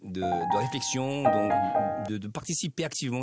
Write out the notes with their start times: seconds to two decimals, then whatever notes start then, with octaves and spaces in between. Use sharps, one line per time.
0.22 F5
0.32 G5
0.41 G#5
0.50 G5 A#5
1.25 D#5 G5
1.50 F5 G#5
1.75 D#5 G5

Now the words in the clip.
de, de réflexion, donc de, de participer activement.